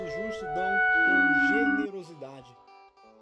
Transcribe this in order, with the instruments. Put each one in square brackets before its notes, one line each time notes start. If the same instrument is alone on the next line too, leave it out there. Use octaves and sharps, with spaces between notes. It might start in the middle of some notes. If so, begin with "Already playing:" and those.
Already playing: [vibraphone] A4 [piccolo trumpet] E5
[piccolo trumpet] F#5
[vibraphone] E4
C#4
D4
C#4
D4
C#4
D4